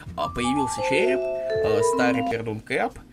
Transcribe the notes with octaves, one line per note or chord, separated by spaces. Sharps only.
D6
G#5
A5
C5
F#4
E5
E5
A4
A#4
B5
C4
F5